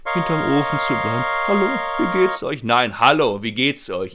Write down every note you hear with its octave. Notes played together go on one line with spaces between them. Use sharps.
A#4 C#5 D#5 F5 C6 C#6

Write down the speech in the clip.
hinterm Ofen zu bleiben. Hallo, wie geht's euch? Nein, hallo, wie geht's euch?